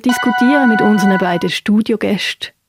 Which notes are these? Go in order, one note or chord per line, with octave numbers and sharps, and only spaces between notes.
F#5 B5 F#6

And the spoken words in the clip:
diskutieren mit unseren beiden Studiogästen